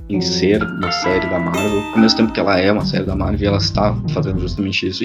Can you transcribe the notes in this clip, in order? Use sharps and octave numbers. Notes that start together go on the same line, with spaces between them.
F2 F#3
F6
A4 F5
D4 E4 E5
D#4 G4 D#5 A5
C#4 E6
D3 F#3 G3
C2 F2
G2 D#3 E3
A#1 A#2 C#3 G3
A#2 D3 D#3 F3
F#1 E2